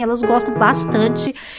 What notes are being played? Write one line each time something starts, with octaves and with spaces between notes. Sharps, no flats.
A3 G#4
A3
E3
E3
B2
G#3